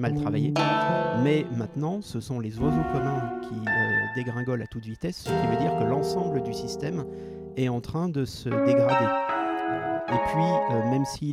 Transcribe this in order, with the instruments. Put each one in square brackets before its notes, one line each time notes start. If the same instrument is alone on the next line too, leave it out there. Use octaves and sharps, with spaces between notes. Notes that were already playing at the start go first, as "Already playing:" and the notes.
[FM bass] D3
[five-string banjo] E3 A3
[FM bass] F3
[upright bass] B3 [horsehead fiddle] F4 F#4
[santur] A5
[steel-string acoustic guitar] E2 G3 A4 A#4 F5
[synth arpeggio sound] C#4 [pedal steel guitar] C#5
[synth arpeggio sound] G5 A#5 E6
[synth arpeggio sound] E4 [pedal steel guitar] G#4 F#5
[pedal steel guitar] G#3 C#5 [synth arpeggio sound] G#5 A#5